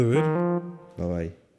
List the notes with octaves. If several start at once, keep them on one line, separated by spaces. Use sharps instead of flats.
D#3
F3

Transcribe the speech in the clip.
de ver. Bye bye.